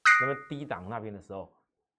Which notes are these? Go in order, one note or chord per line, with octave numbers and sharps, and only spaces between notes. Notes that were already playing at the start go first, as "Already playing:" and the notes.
D#6 F#6 A#6 C7 D7